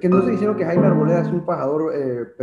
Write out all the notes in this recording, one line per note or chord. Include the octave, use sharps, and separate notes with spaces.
A#2 F#3 C4 D#6
D#3 A3 C4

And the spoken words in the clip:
que no estoy diciendo que Jaime Arboleda es un fajador, eh,